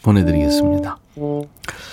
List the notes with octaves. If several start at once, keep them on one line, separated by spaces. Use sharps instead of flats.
D4
D3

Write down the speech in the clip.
보내드리겠습니다.